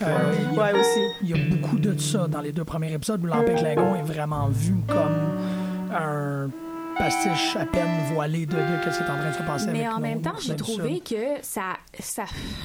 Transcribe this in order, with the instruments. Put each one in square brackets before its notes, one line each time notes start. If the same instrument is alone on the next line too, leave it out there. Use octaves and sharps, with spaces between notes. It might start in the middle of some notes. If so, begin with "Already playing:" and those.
[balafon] F3 G3 [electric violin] B4 F#5
[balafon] C#4 F#5 [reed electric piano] A#4 [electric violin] A#6
[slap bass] D3 E3 F#3
[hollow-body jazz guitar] A#3
[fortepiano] G5
F4 A4 G#5
[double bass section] A1
[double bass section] F#3 [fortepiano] D4 D#4
[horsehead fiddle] E4
[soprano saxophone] F#5 [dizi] G5
[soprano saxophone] D4 [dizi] E5
[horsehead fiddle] F4 G4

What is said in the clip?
euh, il y a, ouais, aussi. Il y a beaucoup de ça dans les deux premiers épisodes où l'Empire Klingon est vraiment vu comme un pastiche à peine voilé de, de qu'est-ce qui est en train de se passer Mais avec en nos, même temps, j'ai trouvé que ça, ça